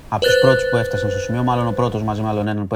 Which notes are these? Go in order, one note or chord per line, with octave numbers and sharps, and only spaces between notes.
B4 C5 F#6 A6